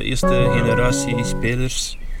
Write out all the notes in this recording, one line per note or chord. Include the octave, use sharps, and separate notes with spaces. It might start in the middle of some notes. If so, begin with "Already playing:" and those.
F#3 C#5
C#3
B4
C#3
B4
C#3
C#4
C#3 B4
F#3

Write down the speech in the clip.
de eerste generatie spelers